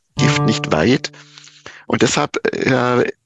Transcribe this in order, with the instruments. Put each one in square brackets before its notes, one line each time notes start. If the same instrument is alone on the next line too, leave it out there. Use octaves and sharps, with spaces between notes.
[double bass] D3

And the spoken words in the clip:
Gift nicht weit. Und deshalb äh,